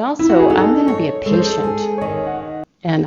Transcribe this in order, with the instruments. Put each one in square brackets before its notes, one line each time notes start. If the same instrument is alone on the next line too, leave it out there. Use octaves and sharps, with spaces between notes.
[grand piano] E4
F#4
G#4
[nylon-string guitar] D#4 [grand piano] A4
[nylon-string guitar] C#5
[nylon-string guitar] G#3 [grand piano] A4
[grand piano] C5
A4
[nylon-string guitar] G#4
[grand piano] C#5
[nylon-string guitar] D#3 [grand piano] D#5
[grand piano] F#5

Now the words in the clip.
also, I'm going to be a patient, and,